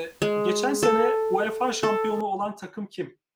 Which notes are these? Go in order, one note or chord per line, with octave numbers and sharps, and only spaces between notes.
G#3
A4
A4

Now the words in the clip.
geçen sene UEFA şampiyonu olan takım kim?